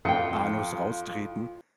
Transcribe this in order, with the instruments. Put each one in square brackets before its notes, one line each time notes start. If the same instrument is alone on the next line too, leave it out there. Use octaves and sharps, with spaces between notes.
[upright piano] F2 C#7 [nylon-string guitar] F4 G5